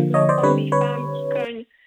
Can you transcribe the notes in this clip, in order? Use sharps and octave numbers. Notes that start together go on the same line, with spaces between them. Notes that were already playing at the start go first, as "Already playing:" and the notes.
Already playing: D3 F3 A#3
C#5 D#5
C5 D5
D3 G3 C4 B4 C#5
B4 C#5